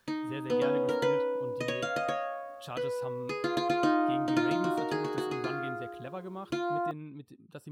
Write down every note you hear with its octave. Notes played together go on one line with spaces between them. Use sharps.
D#4
B3
C#4
A#4
B4
D#5
C#5
F5
D#5
C#5
B4
G#4
F4
F4
F4
D#4
D#4
F4
F4
F#4
A#4
G#4
F#4
F#4
G#4
F4
F4